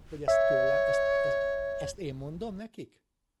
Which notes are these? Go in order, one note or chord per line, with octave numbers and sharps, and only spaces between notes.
C#5 E5